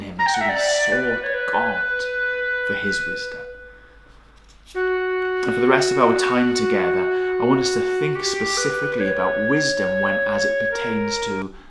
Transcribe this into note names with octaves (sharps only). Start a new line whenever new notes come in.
A#5
G5
F#5
E5
D5
B4
C#5
B4
F#4
G4
B4
B4
C#5
A#4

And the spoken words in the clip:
him, and so he sought God for his wisdom. And for the rest of our time together, I want us to think specifically about wisdom when as it pertains to